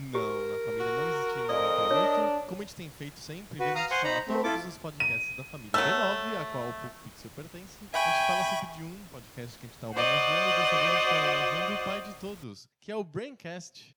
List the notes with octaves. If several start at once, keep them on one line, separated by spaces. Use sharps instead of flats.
G4 A#4
F#4
F2 D5 D#5
D4 C#5
F#4 B4
F5 A#5 D#6 F6
C5 F#5 G#5 C6 C#6
D#4 C5 A#5 B5
A3 C4
E4 F4 A4 D6
D#7
F#3 A3 E6
E5 G5 G#5 B5 C#6
F#4 C5 D5 D#5 F#5